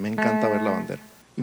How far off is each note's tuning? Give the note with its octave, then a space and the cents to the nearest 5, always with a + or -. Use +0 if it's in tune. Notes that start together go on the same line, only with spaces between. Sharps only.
A3 -35